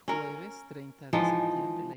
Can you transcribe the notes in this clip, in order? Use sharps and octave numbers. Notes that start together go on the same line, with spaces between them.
C#4 A#4
E3 F3 G#3 D#4